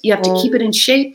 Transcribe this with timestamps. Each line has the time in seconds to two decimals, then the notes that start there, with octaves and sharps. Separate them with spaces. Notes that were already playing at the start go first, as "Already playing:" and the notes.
0.19 F#3 A4
0.30 G#4
0.40 A3 A4